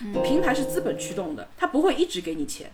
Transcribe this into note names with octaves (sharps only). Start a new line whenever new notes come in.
D#3 E3 C4 F4 A#4 C5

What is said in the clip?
平台是资本驱动的，它不会一直给你钱。